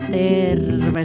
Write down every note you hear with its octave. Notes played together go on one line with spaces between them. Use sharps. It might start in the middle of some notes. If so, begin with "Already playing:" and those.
Already playing: F#2 C3 E5
G3
G3
E2
B2